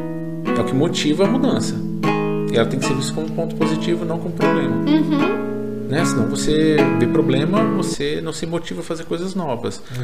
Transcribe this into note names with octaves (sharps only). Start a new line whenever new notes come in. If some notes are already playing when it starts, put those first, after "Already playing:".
Already playing: E3 B3 D#4
A2 F#3 B3 F#4
G#2 E3 A3
D#3 G#3 D#4 G#4
D#3 A3 D#4 A4 D#5
A2 E3 A3 D#4 A4
E3 G#3 C#4 E4 B4
B2 A3 C#4 G#4 D#5
C#3 G#3 C#4
E3 G#3 C#4 E4 G#4
F#2 C#3 E3 A3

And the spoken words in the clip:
é o que motiva a mudança. E ela tem que ser vista como um ponto positivo, não como problema. Uhum. Né? Senão você vê problema, você não se motiva a fazer coisas novas.